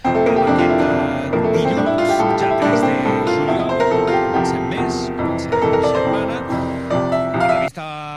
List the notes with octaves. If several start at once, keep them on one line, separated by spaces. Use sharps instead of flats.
F2 C3 F3 C4
A3
A#3
G4
F2 C3 F3 D4
F4
E4
D4
F2 C3 F3
F2 C3 F3 A#3
A3
A#3
C4
A2 G3 D4
E4
F4
G4
A2 G3 A4
G4
G4
E4
A2 G3 D4
A#3
C4
A2 G3 A4
F4
E2 C3 F3 E4
E4
C5
A#4
E2 C3 F3 A4
F4
G4
E2 C3 F3 G4
E2 C3 F3
F2 C3 E3
A#4
F2 C3 E3 A4
A#4
D5
C5
F2 C3 E3
F2 C3 E3
C2 C3 F3 D5
E5
C2 C3 F3
F5
E5